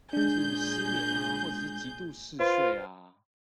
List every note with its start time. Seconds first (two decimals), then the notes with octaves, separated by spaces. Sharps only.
0.13 A#2 G#3 D4 G#4 G6
2.40 F4 B4 C5